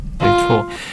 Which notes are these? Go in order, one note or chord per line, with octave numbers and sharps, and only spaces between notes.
F4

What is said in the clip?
没错，